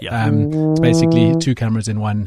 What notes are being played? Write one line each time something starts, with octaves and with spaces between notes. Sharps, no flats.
D3
D#3
E3